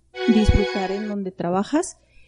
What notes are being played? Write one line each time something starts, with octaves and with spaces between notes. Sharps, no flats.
F#4 B4 F#5 G#5 G#6 C#7